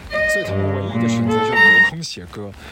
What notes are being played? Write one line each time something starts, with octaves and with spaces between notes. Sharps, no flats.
D#5
G2
A#2
A4
A#5